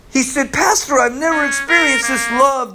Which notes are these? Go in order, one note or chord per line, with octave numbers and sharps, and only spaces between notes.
C#4
A#4
A#3